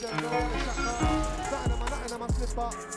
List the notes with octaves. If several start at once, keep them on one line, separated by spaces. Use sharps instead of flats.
D#3 G#3 A#3
B3 D#4
C#4 F4
C#4 F4
F4
D#3 G#3 D#4 F#4
F#4
F4 G#4
A#3